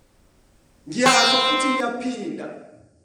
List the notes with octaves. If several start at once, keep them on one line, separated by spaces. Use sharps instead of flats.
C4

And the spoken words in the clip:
Ngiyasho futhi ngiyaphinda.